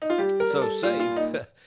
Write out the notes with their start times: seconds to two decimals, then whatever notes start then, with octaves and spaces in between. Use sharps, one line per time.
0.02 D#4
0.10 F4
0.18 G3 G4
0.40 A#4
0.50 G3
0.62 A4
0.83 A#2 F4
1.00 F4
1.16 A#2 D#4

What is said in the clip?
so safe